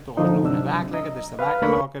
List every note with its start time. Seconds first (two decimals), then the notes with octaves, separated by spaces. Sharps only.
0.17 D3 F3 D#4
0.43 C3 F#3 D4 E6
0.94 D#5 A#5
1.39 B4 F5 B5 F6
1.62 D2 A#3 D4 B5 C#6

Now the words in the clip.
Du kannst ihn auf einen Weg legen, das ist ein Wegelager.